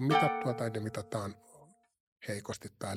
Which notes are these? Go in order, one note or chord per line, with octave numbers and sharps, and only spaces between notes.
A#3 A4 F#5 G5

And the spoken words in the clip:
mitattua tai ne mitataan heikosti tai